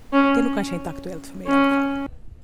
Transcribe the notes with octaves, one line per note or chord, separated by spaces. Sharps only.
C#4
C#4